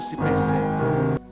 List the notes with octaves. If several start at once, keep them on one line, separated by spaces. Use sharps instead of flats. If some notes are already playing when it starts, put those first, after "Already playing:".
Already playing: G#5
G#1 G#2 D#3
G5
G#5
D2 C3 D#3